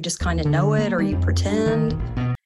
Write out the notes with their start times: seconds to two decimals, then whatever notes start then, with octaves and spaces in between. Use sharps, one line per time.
0.21 D#2
0.45 D3
0.78 A#3
0.99 G3
1.12 F2
1.45 G2
1.66 D#3
1.88 E1
1.99 A#1
2.17 B2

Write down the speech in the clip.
just kind of know it or you pretend,